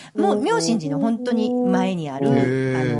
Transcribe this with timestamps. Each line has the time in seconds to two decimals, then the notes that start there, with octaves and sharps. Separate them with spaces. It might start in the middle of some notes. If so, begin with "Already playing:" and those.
0.16 G#3
0.50 E3
0.84 C#4
1.18 B3
2.19 C#3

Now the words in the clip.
もう、明神寺の本当に前にあへる、ー。